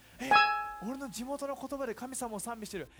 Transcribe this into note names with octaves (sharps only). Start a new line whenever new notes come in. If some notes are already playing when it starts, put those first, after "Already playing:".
G#5 E6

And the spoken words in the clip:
え俺の地元の言葉で神様を賛美してる。